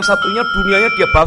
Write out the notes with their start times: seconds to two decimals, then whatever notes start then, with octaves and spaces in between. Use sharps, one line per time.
0.02 F6
0.22 E6
0.72 D7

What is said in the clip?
satunya dunianya dia bawa